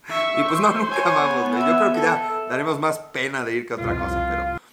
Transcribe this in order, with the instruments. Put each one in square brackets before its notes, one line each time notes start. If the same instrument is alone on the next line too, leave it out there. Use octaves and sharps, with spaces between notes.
[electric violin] E5 C#6
C5
[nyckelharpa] C#5 G#5
[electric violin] B3
[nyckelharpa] E5
A4
[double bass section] C2 F2 [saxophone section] F4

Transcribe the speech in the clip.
Y pues no, nunca vamos, güey. Yo creo que ya daremos más pena de ir que otra cosa, pero